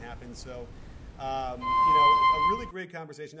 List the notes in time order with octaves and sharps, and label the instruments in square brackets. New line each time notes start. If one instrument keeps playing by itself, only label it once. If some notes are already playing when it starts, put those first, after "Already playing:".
[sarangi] C6